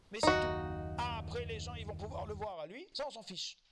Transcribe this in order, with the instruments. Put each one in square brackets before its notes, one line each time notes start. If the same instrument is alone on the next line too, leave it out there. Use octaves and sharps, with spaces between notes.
[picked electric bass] F#1 D#2 [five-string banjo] D#4 F#4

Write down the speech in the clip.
Mais c'est tout. Ah, après, les gens, ils vont pouvoir le voir à lui, ça, on s'en fiche.